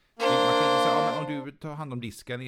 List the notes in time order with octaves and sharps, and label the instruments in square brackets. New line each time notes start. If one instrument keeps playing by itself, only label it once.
[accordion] A#3 [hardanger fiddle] D4 C5